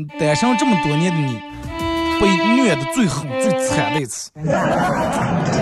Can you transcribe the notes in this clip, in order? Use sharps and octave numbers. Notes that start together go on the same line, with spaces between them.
D4
E4
C4
D4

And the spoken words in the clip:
单身这么多年的你，被虐的最狠、最惨的一次。